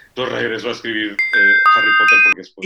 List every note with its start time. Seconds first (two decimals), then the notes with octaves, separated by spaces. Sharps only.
1.19 C7
1.33 G6
1.66 D#6
2.08 D#7